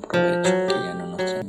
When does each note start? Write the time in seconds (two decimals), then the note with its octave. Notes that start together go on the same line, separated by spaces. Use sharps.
0.14 F3
0.45 F#3
0.68 G4
1.19 F#3